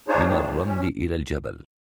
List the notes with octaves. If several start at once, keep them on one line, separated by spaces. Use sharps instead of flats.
D4 D#4 F4 G#4 C5 C#5
E2 A2 D#3 E3
F3
C#4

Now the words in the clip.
من الرمل إلى الجبل.